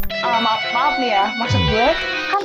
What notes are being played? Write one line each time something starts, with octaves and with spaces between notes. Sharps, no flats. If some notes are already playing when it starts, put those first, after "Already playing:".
E5
E5
F#5
F#5
E5
F#5
B4
G4
E4
F#4
D#4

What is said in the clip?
Ah, maaf maaf nih ya maksud Hmm. gue kan